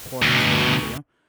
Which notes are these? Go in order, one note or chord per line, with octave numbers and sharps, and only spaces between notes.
D2 B2